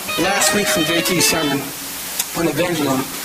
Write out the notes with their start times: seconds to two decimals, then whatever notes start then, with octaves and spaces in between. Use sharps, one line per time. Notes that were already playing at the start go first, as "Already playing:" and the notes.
0.09 D#5
0.18 B4
0.24 C#5
0.40 D#5
0.55 D#5
0.76 D#5
0.88 D#5
0.97 C#5
1.19 A4
1.34 A4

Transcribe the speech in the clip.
last week from JT's sermon on evangelism,